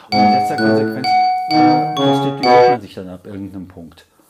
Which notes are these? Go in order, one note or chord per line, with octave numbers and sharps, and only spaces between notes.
G#2 F#5
A2 F#6
F#5
D#3 F#5
C#3 C#6
B2 F#5